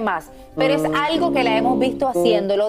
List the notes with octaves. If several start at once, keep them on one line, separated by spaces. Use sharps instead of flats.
D#3
C#2
F3